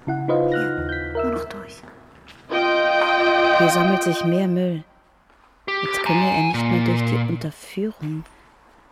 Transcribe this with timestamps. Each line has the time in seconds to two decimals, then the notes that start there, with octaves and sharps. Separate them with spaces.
0.07 C#3 E4 F#5
0.28 D#4 F4 B4 C5 D#5 F5
0.52 F6 F#6 A#6
0.77 D#2
0.89 G6 B6
1.15 A#4 E5 E6
2.50 F4 D#5 G5
5.68 G4
6.06 G#5 A#5
6.54 A#2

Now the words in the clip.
Hier, nur noch durch. Hier sammelt sich mehr Müll. Als könne er nicht mehr durch die Unterführung.